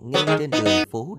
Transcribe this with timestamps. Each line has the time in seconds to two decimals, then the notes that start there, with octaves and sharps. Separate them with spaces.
0.14 F#3 B3
0.27 D#3 G#3
0.52 B3 D#4
0.66 B3 D#4